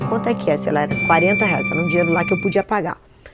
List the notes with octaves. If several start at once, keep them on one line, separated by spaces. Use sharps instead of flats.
C2
A2 F3 F#3 D6